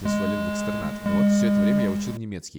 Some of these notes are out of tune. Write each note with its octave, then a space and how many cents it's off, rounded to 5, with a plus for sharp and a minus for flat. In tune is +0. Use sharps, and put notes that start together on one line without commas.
G#3 -5
G#3 -35